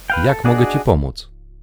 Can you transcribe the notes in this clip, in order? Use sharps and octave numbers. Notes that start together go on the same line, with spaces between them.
B4 F5 G5
A4
D4 F#4 G#4 D5 D#5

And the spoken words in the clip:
Jak mogę ci pomóc?